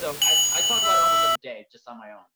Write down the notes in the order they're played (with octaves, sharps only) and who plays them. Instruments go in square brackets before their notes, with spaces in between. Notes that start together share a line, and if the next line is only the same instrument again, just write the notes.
[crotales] F#7
[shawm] E5